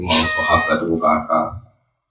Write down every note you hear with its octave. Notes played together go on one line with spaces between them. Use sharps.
D#5